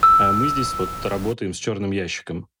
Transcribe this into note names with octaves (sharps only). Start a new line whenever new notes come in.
E6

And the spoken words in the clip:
э, мы здесь вот работаем с черным ящиком.